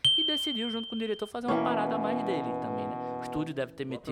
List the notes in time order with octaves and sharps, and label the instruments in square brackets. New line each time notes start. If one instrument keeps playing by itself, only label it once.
[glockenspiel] G7
[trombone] B2 [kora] E3 A#3 C#4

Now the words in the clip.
e decidiu, junto com o diretor, fazer uma parada a mais dele também, né? O estúdio deve ter Vou metido.